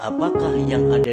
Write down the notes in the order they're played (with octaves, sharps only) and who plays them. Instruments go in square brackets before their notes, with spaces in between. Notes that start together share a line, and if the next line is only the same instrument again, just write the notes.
[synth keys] C#4
D#4
F#4
[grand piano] C#2 [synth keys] G#4
[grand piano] C#3
C#2